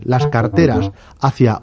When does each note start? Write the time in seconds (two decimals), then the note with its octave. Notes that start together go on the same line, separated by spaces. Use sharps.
0.20 D3
0.40 G#2
0.52 G2
0.60 F2
0.73 F2
0.81 G2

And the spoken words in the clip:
las carteras hacia